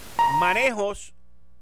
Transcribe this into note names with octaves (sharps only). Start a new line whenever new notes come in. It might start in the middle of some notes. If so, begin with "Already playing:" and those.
A#5